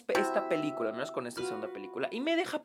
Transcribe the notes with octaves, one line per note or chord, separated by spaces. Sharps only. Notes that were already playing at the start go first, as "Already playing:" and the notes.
C3 E4 F#4 E5
F4 F#4 B4 F6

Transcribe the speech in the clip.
esta película, al menos con esta segunda película, y me deja